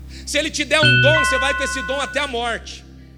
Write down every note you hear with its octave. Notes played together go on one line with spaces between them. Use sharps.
B2 F#6 E7 G7
C6 B6